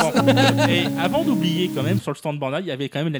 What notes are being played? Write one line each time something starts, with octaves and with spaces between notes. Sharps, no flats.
A#2 F3 G#3 C#4
C#3 G#3
C#3 G#3 D#4
A#2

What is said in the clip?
Bon. Et avant d'oublier, quand même, sur le stand Bandai, il y avait quand même la